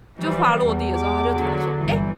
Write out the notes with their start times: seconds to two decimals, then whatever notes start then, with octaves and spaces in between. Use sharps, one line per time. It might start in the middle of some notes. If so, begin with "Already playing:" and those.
0.18 E3 F3 G3
0.60 E2
0.96 D6
1.35 D3 F#3
1.81 G1 E3 G3